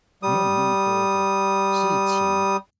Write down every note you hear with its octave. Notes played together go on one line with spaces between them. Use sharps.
G3 D#6